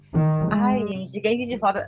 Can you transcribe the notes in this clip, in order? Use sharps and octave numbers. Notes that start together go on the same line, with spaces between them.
D#3
G#3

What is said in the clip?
Ai, gente, ninguém de volta.